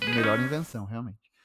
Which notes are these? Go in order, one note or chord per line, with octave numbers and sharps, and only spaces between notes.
B4
G#4
B4
D#4
C#4